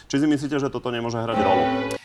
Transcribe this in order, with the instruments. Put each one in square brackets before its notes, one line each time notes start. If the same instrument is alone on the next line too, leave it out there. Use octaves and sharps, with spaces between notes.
[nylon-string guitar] A2 A3 A#3 [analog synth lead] C4 [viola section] C#4 G4 [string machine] B4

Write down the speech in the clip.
Či si myslíte, že toto nemôže hrať rolu?